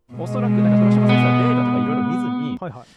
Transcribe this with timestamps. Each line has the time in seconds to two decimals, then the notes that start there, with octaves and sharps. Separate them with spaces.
0.11 B2 G#3
1.09 B3